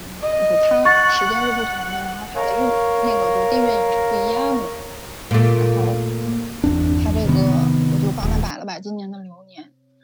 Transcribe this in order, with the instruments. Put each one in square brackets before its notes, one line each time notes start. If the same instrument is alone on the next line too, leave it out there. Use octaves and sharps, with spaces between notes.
[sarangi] D#5
[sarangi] F#5 [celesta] C#6 A6
[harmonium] A#4 C#5 F5
[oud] A#2 A3
[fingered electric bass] G1 E2 C4 D4
C3 D#3 B3
D#1